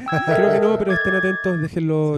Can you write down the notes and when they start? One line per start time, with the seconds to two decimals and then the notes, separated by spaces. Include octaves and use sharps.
0.06 G5 E6 G#6
0.28 A4 A#4 D#5 E5
0.89 D6 G#6 A6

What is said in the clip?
Creo que no, pero estén atentos, déjenlo,